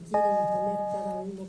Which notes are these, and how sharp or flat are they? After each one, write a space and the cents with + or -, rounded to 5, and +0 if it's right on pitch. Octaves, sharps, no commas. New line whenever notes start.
D#5 -25 G#5 +15